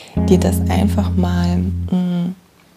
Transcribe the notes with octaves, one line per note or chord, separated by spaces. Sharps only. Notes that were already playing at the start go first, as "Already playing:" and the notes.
F2 G#3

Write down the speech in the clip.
dir das einfach mal, mh, mm,